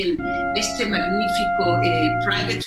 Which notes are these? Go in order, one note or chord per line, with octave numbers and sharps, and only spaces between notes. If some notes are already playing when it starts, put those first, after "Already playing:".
F#3 A3 C#4 F4 F5
E5
F#3 A3 C#4 F4 F5
A#2 F3 A3 D4 F#4
A#2 F3 A3 D4 F#4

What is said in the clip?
en este magnífico eh, Private